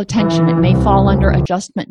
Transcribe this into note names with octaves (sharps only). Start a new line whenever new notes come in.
E3
C2
C#2